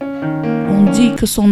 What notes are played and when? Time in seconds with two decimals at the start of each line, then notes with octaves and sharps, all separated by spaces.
0.01 C#4
0.22 D#3
0.43 A#3
0.65 D#3
0.87 C#4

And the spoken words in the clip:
on dit que